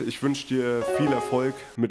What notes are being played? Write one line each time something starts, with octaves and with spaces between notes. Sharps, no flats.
C#5
F#4
D#5
C4
G#4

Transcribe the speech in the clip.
Ich wünsche dir viel Erfolg mit